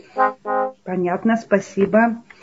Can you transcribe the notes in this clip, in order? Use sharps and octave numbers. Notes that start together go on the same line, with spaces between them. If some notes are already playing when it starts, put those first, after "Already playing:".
G#3 C4
G#3 C4